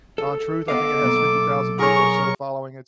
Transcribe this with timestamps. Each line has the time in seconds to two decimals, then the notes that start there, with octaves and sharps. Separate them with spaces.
0.18 A4
0.68 B3 A4 D#5 F5 D6
1.02 B1 A#3
1.79 G#4 A#4 C#5 C#6